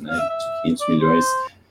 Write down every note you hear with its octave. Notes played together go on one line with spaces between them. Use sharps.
F5
E5
E5
D5
C5